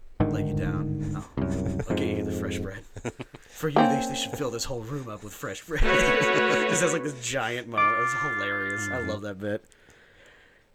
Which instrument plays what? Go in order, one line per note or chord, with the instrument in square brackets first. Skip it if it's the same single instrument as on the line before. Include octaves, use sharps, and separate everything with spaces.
[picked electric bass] G1 G#2 D3 D#3
C2 F#2
F2 G#2
[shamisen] A#3 C4 C#4
[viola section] A3 F#4 B4 C#5
[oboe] F4 [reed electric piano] D6